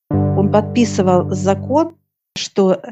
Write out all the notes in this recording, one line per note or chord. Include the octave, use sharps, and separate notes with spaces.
G2 D3